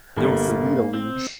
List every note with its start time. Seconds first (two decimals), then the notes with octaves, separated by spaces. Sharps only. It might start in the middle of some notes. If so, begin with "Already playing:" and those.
0.17 G1 G2 G3 A#3
0.93 C4